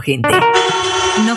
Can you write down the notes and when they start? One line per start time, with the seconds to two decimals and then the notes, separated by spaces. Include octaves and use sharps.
0.24 D4
0.33 F#4
0.41 A#4